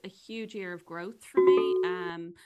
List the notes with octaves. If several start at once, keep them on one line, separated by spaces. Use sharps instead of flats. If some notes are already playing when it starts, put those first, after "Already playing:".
F#4
F#4
A4